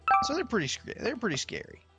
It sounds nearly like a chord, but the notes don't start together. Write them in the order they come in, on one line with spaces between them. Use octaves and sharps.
E6 G5 D6